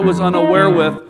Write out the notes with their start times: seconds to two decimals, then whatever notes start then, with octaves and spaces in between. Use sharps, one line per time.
0.02 F2
0.34 D#4
0.55 D#3
0.72 C#2